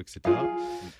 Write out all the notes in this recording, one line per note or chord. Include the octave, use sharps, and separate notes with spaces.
F4 G#4 F5